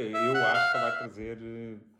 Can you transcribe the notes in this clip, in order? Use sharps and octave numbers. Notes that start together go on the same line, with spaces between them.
E5
F#5
F5
E5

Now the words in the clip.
eu acho que vai trazer eh,